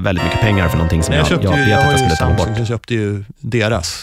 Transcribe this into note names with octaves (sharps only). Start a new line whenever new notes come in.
C4 D#4 F4 D5 E5 A#5
F#3 C5 A#5 C6
C3 E3 G#3 A3 C4
G5
G#2